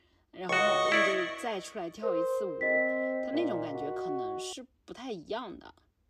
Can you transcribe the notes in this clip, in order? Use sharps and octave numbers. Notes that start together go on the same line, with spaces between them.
C#2 F#4 D#5 C#6
E4 D5
A#4 C5
C4 D#5 B6
A#2
F#4